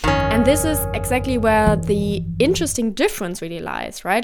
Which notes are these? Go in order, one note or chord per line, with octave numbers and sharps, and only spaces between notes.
G1 F2 D#3 C#4
E3 F3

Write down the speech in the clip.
And this is exactly where the interesting difference really lies right?